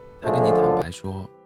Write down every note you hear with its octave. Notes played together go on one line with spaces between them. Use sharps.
F#2 D3 F3 G#3 A3